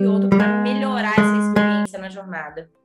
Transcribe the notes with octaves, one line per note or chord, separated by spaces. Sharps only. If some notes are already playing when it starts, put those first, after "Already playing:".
Already playing: G3
G3
G#3
G#3
G#3